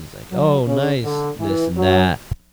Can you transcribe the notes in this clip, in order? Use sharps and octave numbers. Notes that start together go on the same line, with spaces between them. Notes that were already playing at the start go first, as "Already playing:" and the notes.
F#3
C#3
D3
E3
F#3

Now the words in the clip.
He's like, oh, nice, this and that.